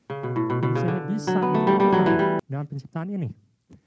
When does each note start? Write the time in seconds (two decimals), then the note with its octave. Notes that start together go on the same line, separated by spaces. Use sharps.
0.10 C#3
0.23 B2
0.36 A2
0.50 B2
0.63 B2
0.75 C#3
0.88 D3
1.27 F#3
1.42 B3
1.54 A3
1.67 G3
1.80 G3
1.93 F#3
2.06 E3
2.19 G3